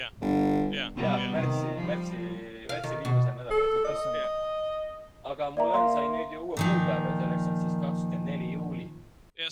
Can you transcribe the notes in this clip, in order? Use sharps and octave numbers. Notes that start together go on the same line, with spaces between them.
G1
B2 G3 B3
C3 D#3
F3 G3
F5
D#3
B2
A4
D#5
A#3 D5 E5 A#5
A#3 E5 F5 C6
A#2 D#3 F3